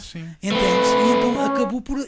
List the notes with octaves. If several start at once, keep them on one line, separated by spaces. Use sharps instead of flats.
A3 C4 B4
C#4